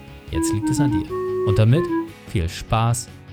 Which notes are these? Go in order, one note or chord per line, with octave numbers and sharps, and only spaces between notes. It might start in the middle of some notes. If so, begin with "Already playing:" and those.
E4
D#4
D4
D#4
F#4
F4
E4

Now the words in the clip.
Jetzt liegt es an dir. Und damit viel Spaß